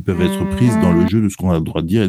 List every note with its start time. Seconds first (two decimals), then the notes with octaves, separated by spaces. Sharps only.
0.13 G3
0.66 A3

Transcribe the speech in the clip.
peuvent être prises dans le jeu de ce qu'on a le droit de dire et